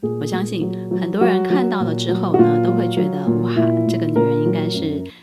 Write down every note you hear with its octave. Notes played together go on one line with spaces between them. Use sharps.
A#2 G#4
A#2
F#3
F#3
F#3 F#4
F#3
A#2
F#3
F#4
A#2 F4
F#3
F#3
A#2
A#2 E4
A#2
A#2 A#4
F#3
F#2